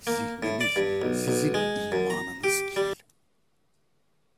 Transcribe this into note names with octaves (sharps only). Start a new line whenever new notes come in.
A#3
A2
D5
G2
B1
B1
G#3
F#2
A#5
G4
G3